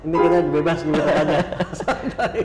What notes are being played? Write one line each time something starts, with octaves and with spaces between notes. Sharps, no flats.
F4 G4 G#4 B5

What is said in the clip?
Ini kita bebas gitu aja.